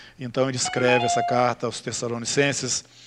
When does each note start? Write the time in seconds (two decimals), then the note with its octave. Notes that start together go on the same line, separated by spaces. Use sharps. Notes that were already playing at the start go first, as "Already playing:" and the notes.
0.65 F#5
0.77 F4
0.88 G#5
1.00 F5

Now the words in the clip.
então ele escreve essa carta aos Tessalonicenses,